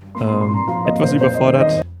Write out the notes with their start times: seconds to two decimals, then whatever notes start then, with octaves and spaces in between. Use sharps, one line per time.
0.15 A#3 C6
0.28 C6
0.32 A#2
0.41 C6
0.50 A#2 A#5
0.67 F3 F5
0.85 A#3 D#5
1.03 A#2 C5
1.21 A#3 C5
1.34 D#3 D#5
1.47 C5
1.56 D#3 D#5